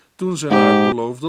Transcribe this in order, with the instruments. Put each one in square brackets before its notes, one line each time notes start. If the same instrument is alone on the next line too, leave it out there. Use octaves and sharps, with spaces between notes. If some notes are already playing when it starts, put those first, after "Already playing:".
[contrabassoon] G#2 [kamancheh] G4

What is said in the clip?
toen ze naar het beloofde